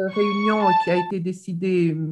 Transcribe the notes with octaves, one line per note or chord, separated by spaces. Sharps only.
C#6
A5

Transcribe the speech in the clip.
réunion qui a été décidée